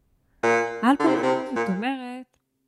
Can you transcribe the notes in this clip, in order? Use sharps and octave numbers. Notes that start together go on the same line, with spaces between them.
A#2
D3
C3
A#2
C3
A#2